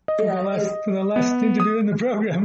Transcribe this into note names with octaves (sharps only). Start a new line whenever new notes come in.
D#5
B3
D#6